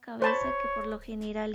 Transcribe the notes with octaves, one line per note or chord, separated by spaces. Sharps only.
C5 C#5 A5 B5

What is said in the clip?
cabeza que por lo general